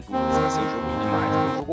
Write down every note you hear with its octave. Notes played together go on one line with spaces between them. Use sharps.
D#2 C4
D#3
D#3
D#2
G#2
D#3
D#3